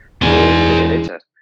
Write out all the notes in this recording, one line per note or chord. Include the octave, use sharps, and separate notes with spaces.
E1 E2 C5 G#5